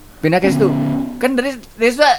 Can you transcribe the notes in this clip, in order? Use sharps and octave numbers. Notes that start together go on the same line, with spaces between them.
D3 B3 C#4